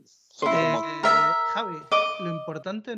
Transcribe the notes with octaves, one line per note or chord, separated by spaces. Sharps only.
E4 C6
A#4 E5 A#5
D#5 D6